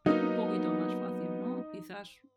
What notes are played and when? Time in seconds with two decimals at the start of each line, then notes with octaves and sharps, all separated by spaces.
0.06 F#3 A#3 B3 D#4